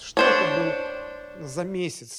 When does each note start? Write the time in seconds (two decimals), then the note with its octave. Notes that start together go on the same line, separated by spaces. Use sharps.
0.17 D4 C5 C#5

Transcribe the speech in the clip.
Что это был за месяц?